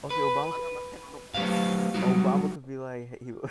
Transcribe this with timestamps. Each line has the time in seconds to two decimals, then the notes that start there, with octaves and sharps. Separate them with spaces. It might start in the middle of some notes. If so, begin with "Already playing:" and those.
0.10 B4
1.34 F#3 A3 G4 B4 C5 F5
1.94 F#3 G3 D#4 F#4